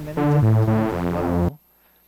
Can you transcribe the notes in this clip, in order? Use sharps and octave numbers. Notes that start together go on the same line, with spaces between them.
D3
A2
A2
F2